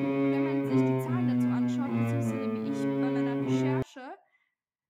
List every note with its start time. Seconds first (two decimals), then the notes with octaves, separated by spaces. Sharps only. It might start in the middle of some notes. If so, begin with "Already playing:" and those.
Already playing: C#3
0.67 C3
1.06 B2
1.85 A#2
2.26 A2
2.64 C#3
3.43 C3